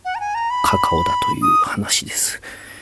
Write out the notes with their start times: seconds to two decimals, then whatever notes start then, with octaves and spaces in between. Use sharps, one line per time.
0.05 F#5
0.15 A#5
0.20 G#5
0.35 A#5
0.50 B5
1.42 D#6